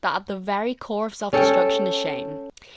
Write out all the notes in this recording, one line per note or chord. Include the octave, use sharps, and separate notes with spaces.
C#4 A4 G5